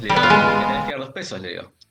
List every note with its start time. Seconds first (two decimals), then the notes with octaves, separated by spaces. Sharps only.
0.09 G3
0.16 B3
0.23 F4
0.30 G#3